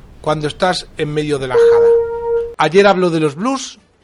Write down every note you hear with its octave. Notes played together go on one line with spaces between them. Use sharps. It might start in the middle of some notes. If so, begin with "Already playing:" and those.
A#4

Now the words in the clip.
cuando estás en medio de la jada. Ayer hablo de los blues